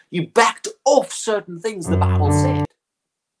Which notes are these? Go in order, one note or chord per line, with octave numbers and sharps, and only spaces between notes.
F#2
D3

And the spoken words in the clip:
You backed off certain things the Bible said.